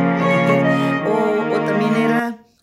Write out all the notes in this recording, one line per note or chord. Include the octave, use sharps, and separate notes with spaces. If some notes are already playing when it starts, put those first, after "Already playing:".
Already playing: C#3 F3 A#3
C#5
D#5
D#3 A#3